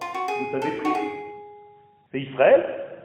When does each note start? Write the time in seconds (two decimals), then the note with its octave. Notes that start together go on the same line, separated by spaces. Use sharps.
0.01 F4
0.14 F#4
0.28 G#4
0.62 A4
0.85 F#4
0.95 G#4